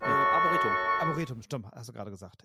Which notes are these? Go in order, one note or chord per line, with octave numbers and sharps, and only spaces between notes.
F#2 A2 F#4 A4 C#6